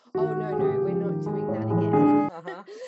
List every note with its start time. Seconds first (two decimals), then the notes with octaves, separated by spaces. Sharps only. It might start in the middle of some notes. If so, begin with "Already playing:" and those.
0.15 D#3 F#4
0.37 G#3
0.52 G#4
0.59 C#3 G4
0.82 F3 G#3
1.04 D#3
1.26 G#3
1.48 A2
1.70 E3 G#3
1.93 D3 G#4